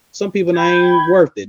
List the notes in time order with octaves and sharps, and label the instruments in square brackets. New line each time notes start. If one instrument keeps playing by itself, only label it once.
[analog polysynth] G5 B5 G6 G#6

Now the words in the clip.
Some people ain't worth it.